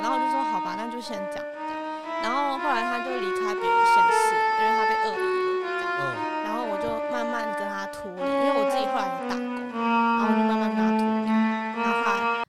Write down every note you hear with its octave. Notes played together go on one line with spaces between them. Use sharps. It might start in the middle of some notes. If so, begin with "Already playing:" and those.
Already playing: D#4
D4
D#4
E4
F4
F#4
A#4
A4
F#4
F4
D#4
D4
C#4
C4
B3
A#3
A3
A3
A3
A#3